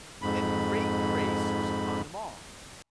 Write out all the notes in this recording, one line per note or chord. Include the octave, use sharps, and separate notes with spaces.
F2 G#2 B5